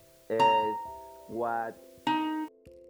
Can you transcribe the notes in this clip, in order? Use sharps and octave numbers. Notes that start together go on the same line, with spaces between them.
A#5
D#4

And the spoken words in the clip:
is what